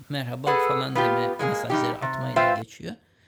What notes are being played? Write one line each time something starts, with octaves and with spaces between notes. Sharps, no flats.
G#4 A4 B4 F#5
B3 F4 G4
G#3 A#3 D4 G#4
G2 D#4 G4
C3
F4 B4 C5 E5 F5 G5